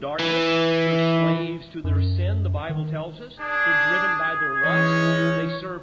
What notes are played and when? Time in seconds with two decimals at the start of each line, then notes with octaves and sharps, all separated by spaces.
0.19 E3
1.84 F#2
2.69 D#3
3.39 D4 G#4
4.62 E3 G#3 C#4 D#4 C#5